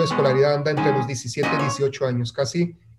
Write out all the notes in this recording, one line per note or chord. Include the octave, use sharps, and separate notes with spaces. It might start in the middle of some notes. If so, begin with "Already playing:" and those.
Already playing: C#5
B2 G#3 B3
G2 D#3 G#3 C#4
A#2 G3 C#4 D#5
C#5